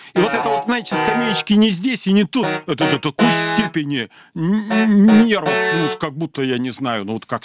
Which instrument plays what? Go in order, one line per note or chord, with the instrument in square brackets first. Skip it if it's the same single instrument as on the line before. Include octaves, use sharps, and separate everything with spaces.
[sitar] D#3
C#3
B2
C#3
B2 D#3
D#3 F#3
D#3 F#3
E3 G#3
F#3 A3
D#3 F#3
F#3 A3